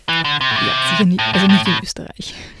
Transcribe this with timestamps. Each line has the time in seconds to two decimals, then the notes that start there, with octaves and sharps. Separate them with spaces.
0.09 E3
0.24 D3
0.41 C3
0.51 A2
0.56 C3
1.19 A2
1.34 G2
1.49 A2
1.66 A2